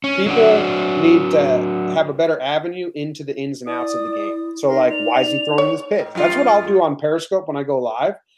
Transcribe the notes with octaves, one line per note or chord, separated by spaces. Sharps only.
C#4
F#3 D4 F#4
E4 D5 D#6
D#4 A#4 C6
D5 F7
C#5
A2
F#2 A3 F4